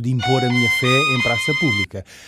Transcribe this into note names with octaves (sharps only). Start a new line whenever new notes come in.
F#5
C6
D#6
C6